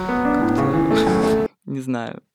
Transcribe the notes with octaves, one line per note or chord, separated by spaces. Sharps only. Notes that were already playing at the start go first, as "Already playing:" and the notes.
Already playing: F#3
B3
D4
A2
C#3
E3
A3
F#2
A3